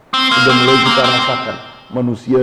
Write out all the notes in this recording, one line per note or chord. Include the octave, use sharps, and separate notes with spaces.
C4
A#3
C4
C4
A#3
C4